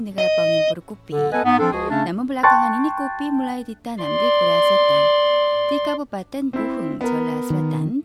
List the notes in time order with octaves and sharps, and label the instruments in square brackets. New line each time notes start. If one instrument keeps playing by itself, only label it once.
[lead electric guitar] D#5
[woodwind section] D3
B3 A4 B4 D#5 G#5
G#2 B3
F3 C4 D4 A4
C#2 F3 F#4 G#4
C#3 A3 C#4 D4
[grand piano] G5 A5 C6 C#6 F#6 A6
[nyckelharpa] D5 C6
[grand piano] C4 E4
B3 A#4
[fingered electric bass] D#3